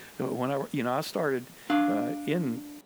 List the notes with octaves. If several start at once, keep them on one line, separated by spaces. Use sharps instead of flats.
D4 F5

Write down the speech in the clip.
when I, you know, I started uh, in